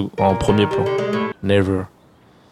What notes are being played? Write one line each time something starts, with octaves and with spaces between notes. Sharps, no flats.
A#4
A#2
D#3
G3
D3
G#3
A2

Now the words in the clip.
en premier plan. Never.